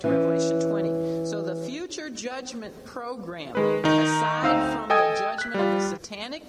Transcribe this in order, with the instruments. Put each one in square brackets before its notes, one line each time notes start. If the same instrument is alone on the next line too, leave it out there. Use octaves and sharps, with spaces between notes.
[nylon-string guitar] E3 C#4
[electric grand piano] D#3 G#3 B4
D#3 D#4
D2 C4 D#4 F5 E6
A4 D#5 G5 G#5 D#6 G#6
F#6 B6
G3 F4